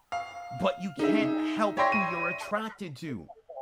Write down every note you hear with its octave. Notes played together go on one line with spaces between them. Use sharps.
F5
D#4 G#4 E5
C#5 D5 E5 G5 C6 A#6
D#7